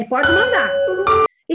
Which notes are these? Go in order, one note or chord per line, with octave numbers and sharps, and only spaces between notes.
C#5 F#6
C#5
F#4
G4
A4 D6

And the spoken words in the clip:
ele pode mandar. E